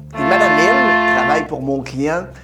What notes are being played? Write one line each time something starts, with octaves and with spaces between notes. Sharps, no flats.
A3 F4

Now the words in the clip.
Et Madame L travaille pour mon client